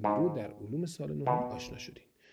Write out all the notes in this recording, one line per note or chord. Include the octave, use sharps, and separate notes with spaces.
G#2
B2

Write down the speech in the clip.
نیرو در علوم سال نهم آشنا شدیم